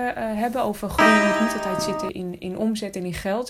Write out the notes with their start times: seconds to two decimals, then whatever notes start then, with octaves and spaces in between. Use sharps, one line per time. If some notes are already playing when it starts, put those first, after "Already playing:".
0.99 D#4 E4 G4 D#5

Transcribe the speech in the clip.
hebben, over groei moet niet altijd zitten in, in omzet en in geld.